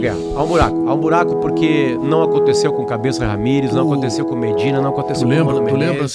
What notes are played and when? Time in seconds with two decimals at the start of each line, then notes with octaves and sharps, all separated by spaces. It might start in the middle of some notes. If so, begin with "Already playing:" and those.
Already playing: E3 G#3
0.14 B3
0.40 E3
0.66 E3
0.92 G#3
1.18 B3
1.44 E3
1.69 E3
1.95 G#3
2.21 G#4
2.47 F#3
2.73 B4
2.99 E4
3.25 G#4
3.51 F#3
3.76 B4
4.02 E4
4.28 G#4
4.55 F#3
4.80 B4
5.06 E4
5.32 G#3
5.58 G#2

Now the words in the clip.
Guerra. Há um buraco. Há um buraco porque não aconteceu com Cabeça Ramírez, não Tu- aconteceu com Medina, não Tu aconteceu com o lembra, Mano tu lembra Menezes.